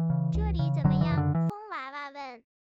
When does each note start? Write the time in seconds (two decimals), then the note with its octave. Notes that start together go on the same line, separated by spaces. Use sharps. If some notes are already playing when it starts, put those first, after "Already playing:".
Already playing: E3
0.10 C#3
0.34 C#2
0.59 C#3
0.84 F#1 D3 F#3
1.01 E3
1.09 F#2 C#3
1.17 D3
1.35 E3